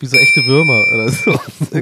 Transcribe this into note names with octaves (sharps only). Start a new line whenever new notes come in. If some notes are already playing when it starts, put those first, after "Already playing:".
D7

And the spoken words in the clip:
wie so echte Würmer oder so.